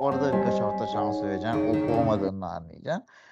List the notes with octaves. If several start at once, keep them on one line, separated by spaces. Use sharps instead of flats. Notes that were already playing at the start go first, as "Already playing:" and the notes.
Already playing: C#5 F#5 A5
C4
G3 G4 C5 D#5 G#5
D#4 G#4 C#5 F#5
D#3 D#4 G#4 C#5
D#3
D3
C#3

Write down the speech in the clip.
Orada birkaç hafta şans vereceksin. Olup olmadığını anlayacaksın.